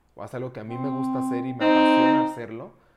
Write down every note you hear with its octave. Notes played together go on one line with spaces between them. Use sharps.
C4
C4 D#4